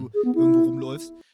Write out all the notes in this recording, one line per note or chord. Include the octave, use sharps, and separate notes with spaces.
G#4
B3
E4